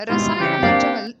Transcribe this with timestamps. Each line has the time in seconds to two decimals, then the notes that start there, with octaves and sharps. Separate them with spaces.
0.09 G#2 B2 D#3 G3 E4 F4
0.40 C#3 E3 G3 C4 G4 C#7
0.63 A#3 C4 D4 D5 F5